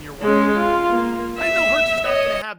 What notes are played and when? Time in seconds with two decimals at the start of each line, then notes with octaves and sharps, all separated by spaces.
0.22 G#3 C#4
0.56 F4
0.90 A#3
1.38 E5
2.04 C#5 D#5